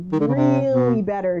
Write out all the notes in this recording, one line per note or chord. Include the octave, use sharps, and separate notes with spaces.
D#3
D3
C#3
C3
B2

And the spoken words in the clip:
really better